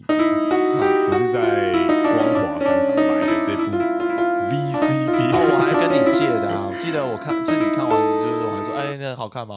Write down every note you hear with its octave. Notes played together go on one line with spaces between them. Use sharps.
D#4
E4
F#4
G4
F#4
F4
E4
D#4
D4
C#4
D4
C#4
D4
D#4
D#4
E4
E4
F4
E4
F4
E4
F4
D4
D#4
F4
E4
F#4
F4
E4
D4
C#4
E4
F4
E4
E4
D#4
E4
A4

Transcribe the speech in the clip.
你知道吗？我是在光华商场买的这部 VCD。哦，我还 跟你借的啊！我记得我看是你看完，就是我还说，哎，那好看吗？